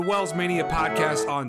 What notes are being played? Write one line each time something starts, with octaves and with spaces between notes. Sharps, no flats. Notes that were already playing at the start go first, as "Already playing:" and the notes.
Already playing: E5
D#3 F#3 A3
D#2 F#5
C#3 F#3 A3
A2 G#5
F#5
F#3 A3 E5
D#5
A2 A4